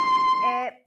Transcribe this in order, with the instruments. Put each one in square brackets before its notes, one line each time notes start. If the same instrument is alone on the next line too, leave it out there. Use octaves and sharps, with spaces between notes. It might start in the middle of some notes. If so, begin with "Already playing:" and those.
Already playing: [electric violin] C6